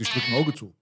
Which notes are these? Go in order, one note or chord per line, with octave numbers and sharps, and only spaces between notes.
A#3
A3
B3
F#4